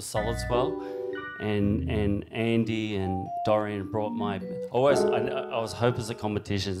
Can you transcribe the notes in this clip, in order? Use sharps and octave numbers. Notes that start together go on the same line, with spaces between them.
A#1 F#2 D#5 F#5 A6 B6
D4 F#4 G4 B4
D6 F#6 A#6
E2 C3 D#3
D#4
G5
F5
D#4
D4
A#3
F#3
B4
G#3 F#4 A4 E5 F#5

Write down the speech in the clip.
Solid Swell. And and Andy and Dorian brought my always. I, I was hopeless at competitions,